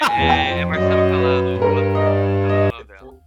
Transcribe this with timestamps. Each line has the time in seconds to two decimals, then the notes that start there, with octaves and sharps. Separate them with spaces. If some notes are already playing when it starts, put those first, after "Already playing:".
0.08 G#5
0.16 E2
0.29 G5
0.44 F2
0.73 F#2 D#5
0.82 D5
0.91 D#5
1.18 B4
1.61 G2 A#4
1.95 D#5
2.06 D5
2.49 D#5